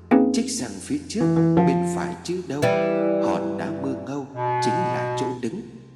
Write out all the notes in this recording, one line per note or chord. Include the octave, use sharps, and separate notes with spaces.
A#3 C4 C#4 D#4 G#4 B4
E3
E3
F3
E3 G3
B2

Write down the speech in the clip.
Trích sang phía trước, Bên phải chứ đâu, Hòn đá mưa ngâu Chính là chỗ đứng.